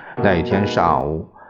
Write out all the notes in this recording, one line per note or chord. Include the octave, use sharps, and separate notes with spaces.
B2 F#3 A#3
B2 A#3 D#4 G#4 B4
B2 A#3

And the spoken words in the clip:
那一天上午